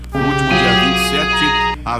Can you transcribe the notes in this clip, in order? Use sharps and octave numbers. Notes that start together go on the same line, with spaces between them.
C#3 G4
F#3 F4 G#4 G#5
A#5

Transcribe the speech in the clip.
No último dia 27, a